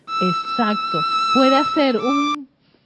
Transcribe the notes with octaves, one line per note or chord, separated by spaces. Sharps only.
E6
E6
D6